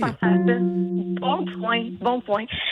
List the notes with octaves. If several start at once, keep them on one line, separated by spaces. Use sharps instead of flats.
F#3 F4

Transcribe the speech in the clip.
pensé à ça. Bon point, bon point.